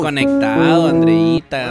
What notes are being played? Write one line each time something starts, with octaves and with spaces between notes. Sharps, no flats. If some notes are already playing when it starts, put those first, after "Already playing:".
C#4
E3
E3